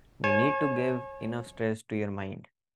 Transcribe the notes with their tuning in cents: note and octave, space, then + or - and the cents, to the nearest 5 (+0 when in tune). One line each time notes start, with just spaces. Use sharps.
C#5 -35 G#5 +30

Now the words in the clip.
You need to give enough stress to your mind,